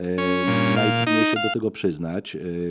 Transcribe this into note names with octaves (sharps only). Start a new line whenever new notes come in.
C#4
A#2
F5
D#4
F5